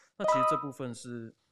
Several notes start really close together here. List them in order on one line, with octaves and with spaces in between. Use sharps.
D#5 B5 E6 D#6